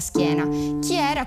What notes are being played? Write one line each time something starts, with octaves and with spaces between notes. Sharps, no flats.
D3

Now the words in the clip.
schiena. Chi era